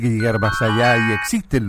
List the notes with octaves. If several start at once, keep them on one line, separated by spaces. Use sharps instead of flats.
F#6
A5 C#6 E6 G6
G#5 B5 D6 F#7
G6 G#6 A#6 C#7 D#7